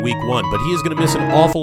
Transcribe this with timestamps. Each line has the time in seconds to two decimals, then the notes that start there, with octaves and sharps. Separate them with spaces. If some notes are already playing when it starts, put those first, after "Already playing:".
Already playing: G#2 D#3 A#3 C#5
0.11 A#5
0.21 B5
0.32 C#6
0.43 B5
0.54 D#6
0.75 D#6
0.97 D#2 C#3 G#3 C#4 E4 B5
1.08 A#5
1.18 G#5
1.29 E5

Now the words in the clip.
week one, but he is going to miss an awful